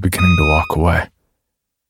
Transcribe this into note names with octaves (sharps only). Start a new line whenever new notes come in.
D#6